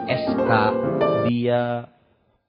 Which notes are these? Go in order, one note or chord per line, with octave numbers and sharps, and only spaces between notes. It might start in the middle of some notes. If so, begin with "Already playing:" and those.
Already playing: A2 F3 A#3 C#4 G5
D#5
A#2 G3 A#3 C#4
C5
B4
C5
C#3 E3 G3 C4
D5